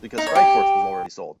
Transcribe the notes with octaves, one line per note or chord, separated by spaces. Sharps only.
D#4
C#5
G4